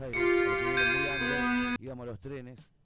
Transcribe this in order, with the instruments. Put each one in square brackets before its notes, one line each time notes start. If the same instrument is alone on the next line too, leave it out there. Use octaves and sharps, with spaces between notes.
[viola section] F4 G4 [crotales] C7 C#7
[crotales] G6 G#6 D#7
[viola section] B3